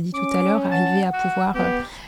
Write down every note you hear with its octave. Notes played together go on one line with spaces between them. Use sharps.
C#4 D6
F#5 A5
F#4
B3 G4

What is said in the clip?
dit tout à l'heure, arriver à pouvoir